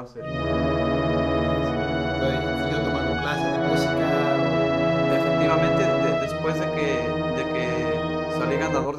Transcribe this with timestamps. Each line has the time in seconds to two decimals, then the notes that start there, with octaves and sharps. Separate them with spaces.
0.18 D#2 C#3 E3 D#5
1.67 F#5
3.16 E2 C#3 E3 G#5
3.53 F#5
3.90 E5
6.14 E2 D#3 D#5
8.37 C5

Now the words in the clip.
a hacer. Así es. si yo tomando clases de música o... Efectivamente, después de que, de que salí ganador